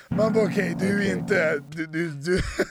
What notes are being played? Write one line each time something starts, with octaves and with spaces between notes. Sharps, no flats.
C3 F3 A#3 C#4